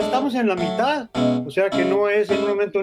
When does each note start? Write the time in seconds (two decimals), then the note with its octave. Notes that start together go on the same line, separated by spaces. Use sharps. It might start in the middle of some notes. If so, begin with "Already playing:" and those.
0.01 A2 G#3 D4
0.58 A2 F#3 A3
1.15 B2 G#3 C#4 E4
1.72 C#3 G#3 C#4 E4
2.29 A2 G#3 C#4 E4